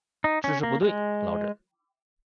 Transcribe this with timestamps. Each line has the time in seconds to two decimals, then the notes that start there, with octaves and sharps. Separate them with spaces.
0.24 D#4
0.44 C#4
0.63 A#3
0.82 G#3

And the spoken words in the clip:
姿势不对落枕。